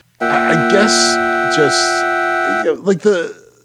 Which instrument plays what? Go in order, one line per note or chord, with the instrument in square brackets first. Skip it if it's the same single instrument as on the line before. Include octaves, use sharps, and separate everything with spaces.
[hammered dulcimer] A#2 [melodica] E5 F#5 G5